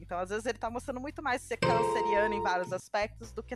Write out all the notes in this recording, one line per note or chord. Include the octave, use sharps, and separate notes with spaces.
F4 G#4 A4 C5 A#5